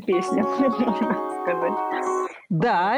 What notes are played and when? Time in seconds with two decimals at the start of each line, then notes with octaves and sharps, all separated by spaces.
0.12 F#4
0.28 C#4
0.43 C#4
0.58 F#4
0.72 G#4
0.87 D#4
1.02 D#4
1.17 G#4
1.31 F#4
1.47 C5
1.61 D#4
1.77 F#4
1.91 C4
2.06 F#4